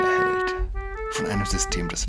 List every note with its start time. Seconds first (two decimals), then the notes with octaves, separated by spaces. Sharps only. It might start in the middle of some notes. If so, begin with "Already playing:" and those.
Already playing: F#4
0.76 G4
0.96 A4
1.15 A4
1.34 G4
1.54 G4
1.72 A4